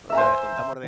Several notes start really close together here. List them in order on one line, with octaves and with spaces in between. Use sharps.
E5 A#5 G#5 C5